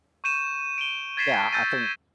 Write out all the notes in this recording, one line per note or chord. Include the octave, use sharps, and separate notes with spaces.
C#6 G6 D#7 E7
D7 E7 G7
G#6 A6 B6 C7 E7
E6 G6 A6 A#6 D#7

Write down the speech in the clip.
Yeah, I think